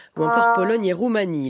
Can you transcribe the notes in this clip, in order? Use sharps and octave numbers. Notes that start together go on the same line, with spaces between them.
A#3